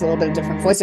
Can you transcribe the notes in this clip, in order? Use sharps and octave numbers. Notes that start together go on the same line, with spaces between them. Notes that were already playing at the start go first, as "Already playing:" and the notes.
Already playing: E2 D#3 G#3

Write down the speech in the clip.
a little bit of different voice